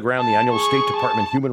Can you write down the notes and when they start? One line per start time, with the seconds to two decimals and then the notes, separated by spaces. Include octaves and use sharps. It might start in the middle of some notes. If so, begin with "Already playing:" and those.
0.19 A5
0.53 G#4 C#6
0.97 A5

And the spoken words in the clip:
ground, the annual State Department Human